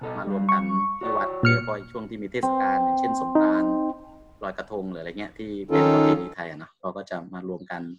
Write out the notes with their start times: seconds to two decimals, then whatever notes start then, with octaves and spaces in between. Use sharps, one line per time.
0.01 B2 A4 D#5
0.27 G3 F5
0.49 C#6
1.01 F#4 C#5 D5
1.43 A#2 F6 C#7
2.43 C4
3.35 D#4
5.71 D#3 C#4 D#4 F4 A4